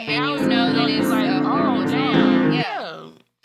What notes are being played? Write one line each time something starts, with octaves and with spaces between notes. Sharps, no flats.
D3
F3 G#3 C4 D#4
D3
F3 G#3 C4 D#4
D3
F3 G#3 C4 D#4
D3
F3 G#3 C4 D#4
D#3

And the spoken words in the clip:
and now you as an know adult, that it's like, a oh horrible damn, song. yeah.